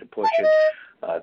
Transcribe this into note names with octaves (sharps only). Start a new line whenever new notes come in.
A5
E5
D#5